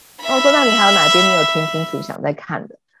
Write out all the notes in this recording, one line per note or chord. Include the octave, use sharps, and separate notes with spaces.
E5 B5